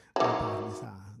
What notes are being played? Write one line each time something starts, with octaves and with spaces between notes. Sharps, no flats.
D#3 E3 F#3